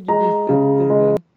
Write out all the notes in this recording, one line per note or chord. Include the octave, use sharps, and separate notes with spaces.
G#3 A#5
C#3
G#3